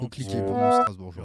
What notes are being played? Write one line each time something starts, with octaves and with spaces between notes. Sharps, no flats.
G2
B3
E5